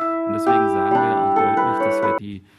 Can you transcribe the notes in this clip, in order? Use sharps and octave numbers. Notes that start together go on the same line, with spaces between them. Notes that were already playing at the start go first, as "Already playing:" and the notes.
Already playing: E4 E5
G4
G3 D4
A4
B4
C#5
B4